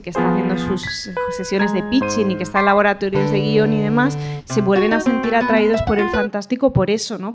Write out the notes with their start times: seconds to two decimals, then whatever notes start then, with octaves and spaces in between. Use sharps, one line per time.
0.15 F3 B3 F4 G#4 C5
0.83 G#6 B6
1.17 B4
1.60 G#3 A#5 G#6
2.01 G#2 C5 D#7
2.56 C6 D6 B6 C7
3.15 D3 D4 B4
4.50 C3
4.76 F#4
4.91 D#4
5.06 C4
5.23 A3
5.41 B3
5.57 G#3
5.74 E5
5.87 F#5
5.99 F4
6.13 B4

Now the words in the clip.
que está haciendo sus sesiones de pitching y que está en laboratorios de guion y demás, se vuelven a sentir atraídos por el fantástico por eso, ¿no?